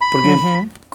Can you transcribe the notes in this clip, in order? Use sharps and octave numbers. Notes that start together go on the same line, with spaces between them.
B5